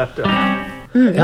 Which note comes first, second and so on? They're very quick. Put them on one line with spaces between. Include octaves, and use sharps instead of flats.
G3 D#4 C4 C#4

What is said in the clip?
dette. Jeg